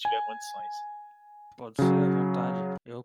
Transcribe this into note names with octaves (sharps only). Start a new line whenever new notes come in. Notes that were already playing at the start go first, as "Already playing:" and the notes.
G#5
C#3 F#3